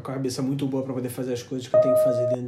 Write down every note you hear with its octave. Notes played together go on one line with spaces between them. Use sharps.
D#5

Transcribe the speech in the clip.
cabeça muito boa para poder fazer as coisas que eu tenho que fazer dentro